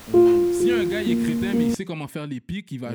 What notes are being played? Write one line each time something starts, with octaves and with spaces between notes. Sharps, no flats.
F4
F4
A#3
A#3